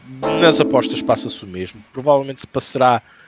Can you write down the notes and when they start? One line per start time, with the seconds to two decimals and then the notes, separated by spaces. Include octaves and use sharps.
0.23 A3 C4 C#4 D#4 E4 A4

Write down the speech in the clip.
nas apostas passa-se o mesmo. Provavelmente se passará